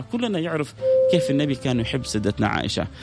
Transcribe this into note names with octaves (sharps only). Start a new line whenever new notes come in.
C3 F3 A#3